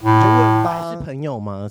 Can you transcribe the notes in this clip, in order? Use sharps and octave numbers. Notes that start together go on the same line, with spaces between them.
A2